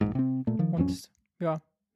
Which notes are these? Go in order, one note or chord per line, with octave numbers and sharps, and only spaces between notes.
A#1 E2 G#2
C3 C4
A#2 A3
D#3 F3
A1 F2 F#3 C#4